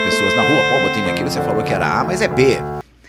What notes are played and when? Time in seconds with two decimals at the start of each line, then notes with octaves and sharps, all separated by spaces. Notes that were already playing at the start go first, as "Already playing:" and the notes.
Already playing: A3 C5
0.12 A3
0.43 D3
0.75 C4
1.06 F2
1.37 D3
1.69 D2
2.01 D2
2.31 D2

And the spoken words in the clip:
pessoas na rua, pô, Botini, aquilo você falou que era A, mas é B.